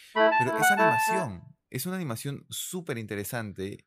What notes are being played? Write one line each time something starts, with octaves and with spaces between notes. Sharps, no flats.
A3 E4 B5
A5
E4
A3
F#5
A3 E4 A5
A3 E4